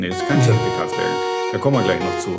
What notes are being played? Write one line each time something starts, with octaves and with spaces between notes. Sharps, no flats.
F#4
F4
D#4 F#4
F#4 A#4
F#4 A#4
F#4 A#4
F4 G#4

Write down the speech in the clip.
Nee, das ist kein nee. Zertifikatslehrgang. Da kommen wir gleich noch zu.